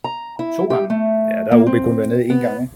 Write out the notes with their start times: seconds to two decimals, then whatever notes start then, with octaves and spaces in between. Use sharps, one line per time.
0.04 A#5
0.39 E4
0.70 G4
0.90 A3
1.52 A#3
1.67 C4
2.30 B3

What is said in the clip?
To gange. Ja, der har OB kun været nede en gang. Ikke?